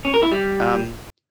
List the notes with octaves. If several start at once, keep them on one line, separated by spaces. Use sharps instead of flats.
C#4
A#4
E4
G3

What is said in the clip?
Ähm,